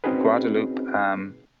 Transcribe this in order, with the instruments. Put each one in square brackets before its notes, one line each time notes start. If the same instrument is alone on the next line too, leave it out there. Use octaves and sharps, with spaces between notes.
[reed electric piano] C4 C#4 D#4 F#4 G#4 B4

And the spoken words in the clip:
Guadeloupe um,